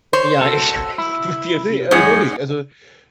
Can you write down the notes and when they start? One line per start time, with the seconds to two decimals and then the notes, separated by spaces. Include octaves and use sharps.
0.13 C5 C#5
0.41 F#4 A4
0.98 E4
1.91 F#2 G#3 D#4 C#5 G#5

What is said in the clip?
Ja, ich, ich viel, viel nee, also wirklich, also